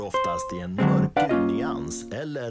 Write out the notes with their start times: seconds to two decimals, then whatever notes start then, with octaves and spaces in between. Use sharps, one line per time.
0.14 C5
0.78 D3 F#3 G#3 C4
1.17 D4 B4 D5 F5 F#5
1.29 A#3 C#4 F4 D#5